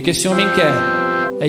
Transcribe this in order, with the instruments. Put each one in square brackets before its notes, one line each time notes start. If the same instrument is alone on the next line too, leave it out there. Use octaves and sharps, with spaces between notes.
[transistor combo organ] F3 C5 E5 G5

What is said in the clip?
o que esse homem quer é